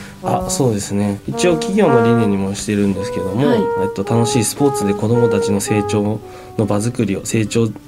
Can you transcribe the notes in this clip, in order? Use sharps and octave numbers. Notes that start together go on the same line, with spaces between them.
F#3
A#3
A#3
B4
A#4
G#4
G#4
A#4
G#4
F#4